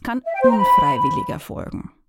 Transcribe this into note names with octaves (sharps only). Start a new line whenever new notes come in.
E5
G5
C5
A#5
B5